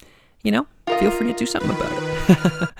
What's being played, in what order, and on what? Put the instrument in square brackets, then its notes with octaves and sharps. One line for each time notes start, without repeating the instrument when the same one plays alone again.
[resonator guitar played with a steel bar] F4 A#4 D#5
[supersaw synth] D#3 B4
F6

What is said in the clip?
you know, feel free to do something about it.